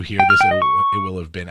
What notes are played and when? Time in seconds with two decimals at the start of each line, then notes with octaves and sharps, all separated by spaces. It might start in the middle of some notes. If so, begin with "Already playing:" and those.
0.20 G5
0.30 F6
0.41 G5
0.51 D#5
0.62 C#6